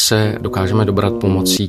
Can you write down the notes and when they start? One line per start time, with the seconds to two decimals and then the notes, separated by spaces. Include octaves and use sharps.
0.23 A#2
0.45 B2
1.04 A#2
1.24 F#2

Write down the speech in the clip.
se dokážeme dobrat pomocí